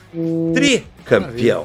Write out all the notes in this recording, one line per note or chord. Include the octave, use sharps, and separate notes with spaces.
E3